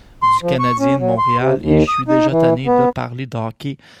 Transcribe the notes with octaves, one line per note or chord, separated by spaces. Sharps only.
C6
F3
C#6
C#4
F#3
C6
C3
D#2
D#6
D#4
E3
B3